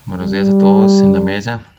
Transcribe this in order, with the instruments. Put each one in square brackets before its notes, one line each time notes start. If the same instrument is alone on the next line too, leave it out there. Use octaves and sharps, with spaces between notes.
[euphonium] G3